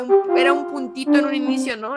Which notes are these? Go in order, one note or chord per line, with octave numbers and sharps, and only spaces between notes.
G4
F4
D4
C4